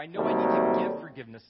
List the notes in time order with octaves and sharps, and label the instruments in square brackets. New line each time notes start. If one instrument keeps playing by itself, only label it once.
[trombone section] D#2 C3 F#3 G3 A3